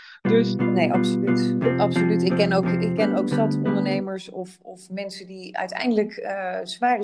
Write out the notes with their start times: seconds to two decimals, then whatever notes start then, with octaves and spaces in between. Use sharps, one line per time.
0.25 B2 G3 B3 F4
0.59 B2 G3 B3 F4
0.93 B2 G3 B3 F4
1.27 B2 G3 B3 F4
1.61 F2 C3 F3 C4
1.96 F2 C3 F3 C4
2.29 F2 C3 F3 C4
2.63 F2 C3 F3 C4
2.97 D2 D3 G3 B3
3.31 D2 D3 G3 B3
3.66 D2 D3 G3 B3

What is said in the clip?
Dus... Nee, absoluut. absoluut. Ik ken ook, ik ken ook zat ondernemers of, of mensen die uiteindelijk uh, zware